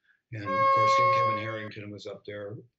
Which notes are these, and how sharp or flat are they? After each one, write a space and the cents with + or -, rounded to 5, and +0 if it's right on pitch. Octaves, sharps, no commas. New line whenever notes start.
C#5 -35